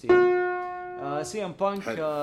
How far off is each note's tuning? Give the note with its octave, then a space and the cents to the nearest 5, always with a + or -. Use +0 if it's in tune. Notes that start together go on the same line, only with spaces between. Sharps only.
F#4 -45